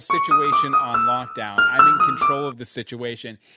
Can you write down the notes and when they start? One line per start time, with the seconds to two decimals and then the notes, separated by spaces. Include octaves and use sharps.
0.10 C#6
0.31 D#6
0.44 D#6
0.52 D6
0.73 D#6
0.94 E6
1.58 F6
1.79 E6
2.00 D#6
2.21 D6